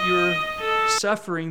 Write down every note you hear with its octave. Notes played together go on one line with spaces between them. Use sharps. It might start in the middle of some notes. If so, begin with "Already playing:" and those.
Already playing: D#5
A4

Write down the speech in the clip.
your suffering